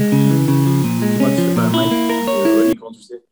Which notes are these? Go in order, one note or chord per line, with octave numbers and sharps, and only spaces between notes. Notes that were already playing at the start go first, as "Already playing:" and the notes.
Already playing: G#3
C#3
E3
C#3
F3
A#2
G#3
C#4
F3
A#2
E4
A#3
A#4
C#5
E4